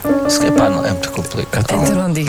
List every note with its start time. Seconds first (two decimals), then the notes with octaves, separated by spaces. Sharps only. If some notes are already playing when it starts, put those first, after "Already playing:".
0.05 D4
0.09 C#4
0.25 D4
0.40 D4
0.56 C#4
1.71 D4
1.83 C#4